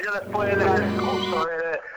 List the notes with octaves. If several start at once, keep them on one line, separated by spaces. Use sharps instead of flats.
F#2 A#2 G3 G#3
F#4 B5 C6 D6 F#6 B6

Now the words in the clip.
Yo después le el excuso, eh,